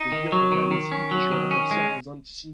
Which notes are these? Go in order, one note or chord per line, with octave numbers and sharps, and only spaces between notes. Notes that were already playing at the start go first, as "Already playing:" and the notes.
Already playing: D#4
D#3
F#3
D#3
D#3
C#4
F#3
D#3
C#4
G#3